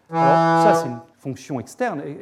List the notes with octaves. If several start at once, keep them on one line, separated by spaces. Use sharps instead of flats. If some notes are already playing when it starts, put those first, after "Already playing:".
E3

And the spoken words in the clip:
Alors ça, c'est une fonction externe